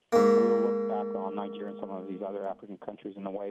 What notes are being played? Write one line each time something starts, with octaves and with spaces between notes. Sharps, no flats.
G#2 A#3